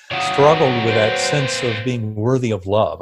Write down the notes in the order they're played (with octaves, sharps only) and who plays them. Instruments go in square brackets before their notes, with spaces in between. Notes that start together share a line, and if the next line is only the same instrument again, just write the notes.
[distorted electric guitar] C3 D#3 [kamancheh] F4 D#6 [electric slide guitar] C#5 F#5 G5
[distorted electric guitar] A#2 C4 [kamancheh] B4 C5